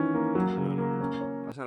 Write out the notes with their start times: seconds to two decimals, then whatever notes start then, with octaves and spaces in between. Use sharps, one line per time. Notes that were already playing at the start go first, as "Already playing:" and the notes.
Already playing: D#3 E3 C#4
0.14 A#3
0.35 F#3
0.57 C#3
0.78 A#3
1.01 C#4
1.21 C#5